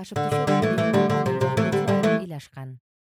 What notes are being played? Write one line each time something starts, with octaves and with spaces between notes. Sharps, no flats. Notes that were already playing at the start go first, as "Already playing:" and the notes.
D3
D3
D3 G3
E3 A3
E3 A3
D3 G3
D3
C3
C3
E3 A3
D3 G3
D3 G3
E3 A3